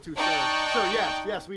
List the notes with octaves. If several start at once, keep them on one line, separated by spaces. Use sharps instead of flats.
D#4 D5 G5 A5 C#6 F#6